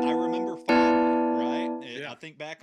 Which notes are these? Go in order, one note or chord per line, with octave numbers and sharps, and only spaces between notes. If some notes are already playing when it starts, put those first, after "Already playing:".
Already playing: B3 E4 B4 F#5 A5
B3 E4 B4 D5 A5